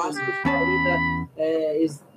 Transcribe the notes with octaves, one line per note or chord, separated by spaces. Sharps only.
G4
E2 C#4 A5 B5